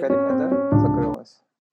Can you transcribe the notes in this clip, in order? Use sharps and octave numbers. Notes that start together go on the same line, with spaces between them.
C#4
C4
C#4
C#2 C3 F3 D4